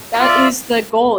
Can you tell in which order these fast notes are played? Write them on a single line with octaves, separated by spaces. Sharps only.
F4 D5 E5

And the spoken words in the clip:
That is the goal.